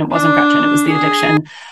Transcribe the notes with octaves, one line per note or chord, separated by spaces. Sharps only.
D4
G#4